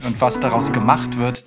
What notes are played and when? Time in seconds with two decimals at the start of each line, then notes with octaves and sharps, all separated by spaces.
0.23 A3
0.35 B3
0.45 F#3
0.56 C#3
0.62 A2
0.68 B2